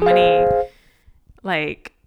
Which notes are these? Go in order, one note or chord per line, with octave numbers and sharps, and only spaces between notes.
G#4 C5 F5